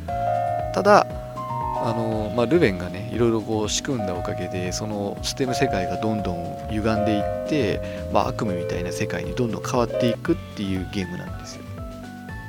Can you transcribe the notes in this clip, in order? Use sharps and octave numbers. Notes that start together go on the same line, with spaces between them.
C#5 F5
F5
D#5 F#5
C6
A#5
A5
D#5 F#5
D#5 F#5
C#5 F5
F5
C5 D#5
A4 C5
C#5
C5 D#5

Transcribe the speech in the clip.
ただあの、まあ、ルベンがねいろいろこう仕組んだおかげでそのステム世界がどんどん歪んでいって、まあ、悪夢みたいな世界にどんどん変わっていくっていうゲームなんですよ。